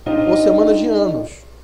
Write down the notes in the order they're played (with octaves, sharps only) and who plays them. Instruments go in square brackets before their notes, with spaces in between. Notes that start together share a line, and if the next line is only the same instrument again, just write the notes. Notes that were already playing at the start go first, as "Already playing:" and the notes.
[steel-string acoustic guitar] D4 D#4 F4 G4 C5 D#5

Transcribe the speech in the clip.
ou semana de anos.